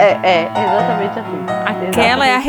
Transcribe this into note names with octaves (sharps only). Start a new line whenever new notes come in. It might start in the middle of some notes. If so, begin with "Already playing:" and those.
A2
A2
A2 F#5 A#5
F5 A5
F3 D#5 F#5
F5
A2
F#3
A2 D#5 F#5
F#3
F2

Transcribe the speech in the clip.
É, é, exatamente assim. Aquela exatamente é a assim.